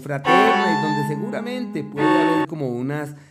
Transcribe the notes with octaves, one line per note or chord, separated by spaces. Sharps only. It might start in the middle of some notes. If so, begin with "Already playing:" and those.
C4 F#4 A4 C#5 G5 B5
G#3 A5
G#3
D#4 F#4 C#5 A5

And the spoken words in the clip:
fraterna y donde seguramente puede haber como unas